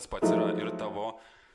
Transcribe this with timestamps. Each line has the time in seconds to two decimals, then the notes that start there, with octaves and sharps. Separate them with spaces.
0.22 F3 F#3 G#3 A3 D#4 E4